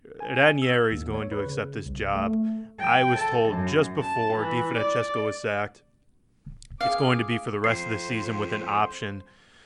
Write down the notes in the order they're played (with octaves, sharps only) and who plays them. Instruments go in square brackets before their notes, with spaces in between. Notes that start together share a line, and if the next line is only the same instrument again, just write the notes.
[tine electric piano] G#5
E6
D#2
C#5
B4
C#3
C2
A3
[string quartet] G5
A4
F#2
A5
E3
D5
[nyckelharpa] G#4 D6 [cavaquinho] F5
[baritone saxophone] F2 [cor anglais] C5 [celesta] C7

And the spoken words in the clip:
Ranieri is going to accept this job. I was told just before Di Francesco was sacked, it's going to be for the rest of the season with an option